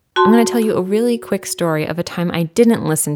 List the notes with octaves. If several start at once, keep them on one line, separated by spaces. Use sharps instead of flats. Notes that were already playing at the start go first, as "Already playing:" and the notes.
F#4 A5 C6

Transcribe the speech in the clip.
I'm going to tell you a really quick story of a time I didn't listen